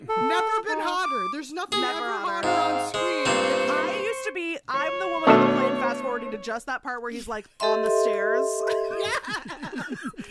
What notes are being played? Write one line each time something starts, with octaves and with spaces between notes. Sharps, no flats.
A4
D#4
D6
G#4
G#2 C4 F5
G#3 C5 C#6
G2 A#2 C4
C#5
B2 D#3 A3 D4 A4 E5
G4 A4 D#5 E5 C6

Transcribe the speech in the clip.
never been hotter? There's nothing Never ever hotter. hotter on screen than him. I used to be. I'm the woman on the plane, fast forwarding to just that part where he's like on the stairs. Yeah.